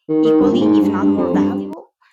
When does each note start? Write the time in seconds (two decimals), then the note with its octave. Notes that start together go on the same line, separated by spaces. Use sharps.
0.09 D#3
0.25 D#3
0.40 G2
0.52 A#2
0.61 G#2
0.81 G2
1.02 G2
1.17 F2
1.33 G2